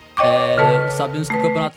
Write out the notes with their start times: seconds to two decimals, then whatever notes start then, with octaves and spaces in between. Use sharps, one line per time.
0.17 C#5 D#5 G5 C#6 D6
0.58 C#3 A4 B4 A5
1.30 A3 B4